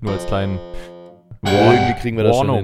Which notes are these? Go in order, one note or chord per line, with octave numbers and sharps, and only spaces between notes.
F2
A#1 G3 G#3 C#5 F#5 G5